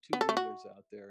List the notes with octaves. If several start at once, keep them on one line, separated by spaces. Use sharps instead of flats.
B3
A4
A3
F#4